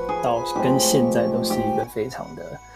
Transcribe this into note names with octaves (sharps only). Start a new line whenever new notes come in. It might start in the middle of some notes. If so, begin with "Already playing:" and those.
Already playing: F3 B4 B5
G#4 G#5
A2 F3 G#3 C4 G4 G5
G4 G5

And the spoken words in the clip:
到跟现在，都是一个非常的